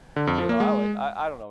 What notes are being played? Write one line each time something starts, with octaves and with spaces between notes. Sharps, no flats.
D3
F2
F3
A#3
G#3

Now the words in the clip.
You know, I, I, I don't know.